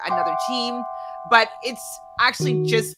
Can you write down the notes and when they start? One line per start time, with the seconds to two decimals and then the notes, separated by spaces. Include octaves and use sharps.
0.09 E5 F#5 G5 C6 D6
2.40 D#3 F#4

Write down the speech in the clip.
another team, but it's actually just